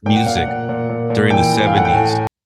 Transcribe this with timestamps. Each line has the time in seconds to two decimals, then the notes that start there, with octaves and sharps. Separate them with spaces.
0.06 A#2 G5
0.16 F#5
0.26 A#2 F5
0.37 F#5
0.48 A#2
0.69 A#2
0.89 A#2
1.10 A#2
1.30 E3 G5
1.53 E3
1.67 F5
1.73 A2 F#5
1.85 G5
1.93 A2 G#5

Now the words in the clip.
music during the 70s